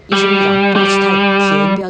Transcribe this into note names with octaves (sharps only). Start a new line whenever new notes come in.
G3
G3